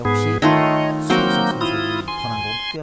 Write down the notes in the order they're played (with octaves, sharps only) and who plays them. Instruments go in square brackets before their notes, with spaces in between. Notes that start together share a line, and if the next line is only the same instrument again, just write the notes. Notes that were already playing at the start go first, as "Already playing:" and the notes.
[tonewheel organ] G#2 B3 G#4
[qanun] D#3 A3 F4 [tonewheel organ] C#5 D#5
[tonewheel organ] F#3 A#3 G6 [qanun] C4 F#4 A#4
[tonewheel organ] E4 F4 D#6
G#5 C6